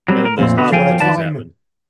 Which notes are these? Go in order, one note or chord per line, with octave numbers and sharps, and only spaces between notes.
F#3 G3 B3 C4
A#4
F2 A#2 C4
D3 B3 F#4 B4
F3 F5 G5 G#5
D#3 B4 D5 A5